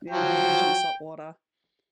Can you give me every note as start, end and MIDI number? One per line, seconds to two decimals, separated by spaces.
0.10 0.80 53
0.10 0.80 54
0.10 0.80 66
0.10 0.95 79